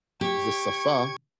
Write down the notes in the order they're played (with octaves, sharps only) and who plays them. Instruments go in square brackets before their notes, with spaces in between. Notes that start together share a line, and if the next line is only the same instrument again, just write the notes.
[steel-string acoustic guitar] G4 [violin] C#6 G#6